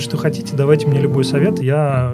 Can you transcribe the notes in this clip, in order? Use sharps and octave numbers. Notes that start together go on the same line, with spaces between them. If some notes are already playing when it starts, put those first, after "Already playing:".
Already playing: A#2 A#4
G3 A#3
A#2
A3
A#2 A4
F3 A#3
C3
F3 A3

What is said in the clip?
что хотите, давайте мне любой совет, я